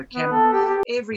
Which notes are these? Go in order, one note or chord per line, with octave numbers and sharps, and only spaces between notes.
B3
A4
G4
G4